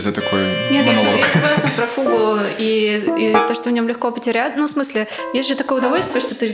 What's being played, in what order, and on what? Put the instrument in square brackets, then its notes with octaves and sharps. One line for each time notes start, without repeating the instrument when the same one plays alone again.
[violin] C5 D5
[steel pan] F4 D5
E4
A#4 F#5 G#5 D6 E6
[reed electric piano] E4 C5 C#5 B5
C5 D5 E5 G#5 B5
C#2 A2 D4 E5 A5 E6
C#4 D#4 E4 A4 A#4 C5